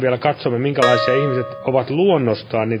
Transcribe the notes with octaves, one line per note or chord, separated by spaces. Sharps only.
C#5 D#5